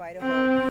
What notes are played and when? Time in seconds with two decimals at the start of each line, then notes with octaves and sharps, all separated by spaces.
0.22 C4